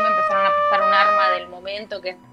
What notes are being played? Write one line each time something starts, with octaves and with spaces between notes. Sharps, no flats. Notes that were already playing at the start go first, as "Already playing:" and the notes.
Already playing: D#5
D5
D#5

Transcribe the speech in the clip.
me empezaron a prestar un arma del momento que es